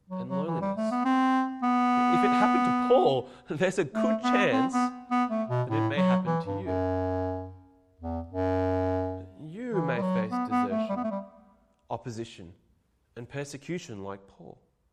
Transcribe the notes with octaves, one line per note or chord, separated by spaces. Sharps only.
F#3
F#3
E3
G3
A3
B3
C4
B3
A3
B3
C4
B3
B3
A3
B2
A2
F#3
E3
G2
F#2
E2
F#2
E3
G3
F#3
B3
B3
A3
G3
B3
A3
G3